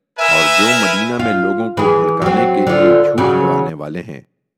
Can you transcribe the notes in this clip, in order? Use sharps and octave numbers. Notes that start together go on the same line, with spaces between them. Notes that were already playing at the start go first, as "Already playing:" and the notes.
A#4 B4 E5 G#5
F4
E3 G#4
F#3 C4
D3 F4
C#3 F#3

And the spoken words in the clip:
اور جو مدینہ میں لوگوں کو بھڑکانے کے لیے جھوٹ اڑانے والے ہیں،